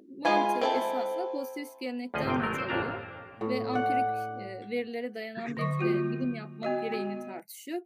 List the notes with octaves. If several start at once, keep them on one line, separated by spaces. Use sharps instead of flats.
G#3 F4 G#5 B5
C4 E4 A4
D2 F3 C#4 G#4 D#5
G1 C3 C4 G5
F#3 A3 A#4
C4 C5
A1 F2 A#3 D4 A#5
A2
D5 F#5
D3 F#3 C#6
A#3 F4 F#4
B3 F#4 D#5
B3 F#4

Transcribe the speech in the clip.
mantığı esasında pozitivist gelenekten güç alıyor ve ampirik e, verilere dayanan bir e, bilim yapmak gereğini tartışıyor.